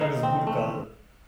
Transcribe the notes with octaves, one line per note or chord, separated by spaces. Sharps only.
C#3 D#4
D#2
C4
E3
D#2 A3
C#3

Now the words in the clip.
razburkali